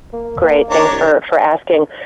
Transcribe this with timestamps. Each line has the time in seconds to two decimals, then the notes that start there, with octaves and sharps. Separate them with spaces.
0.13 A#3
0.43 A#3
0.70 D#3 D4 C#5 A#5
0.91 C2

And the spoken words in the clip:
Great, thanks for, for asking.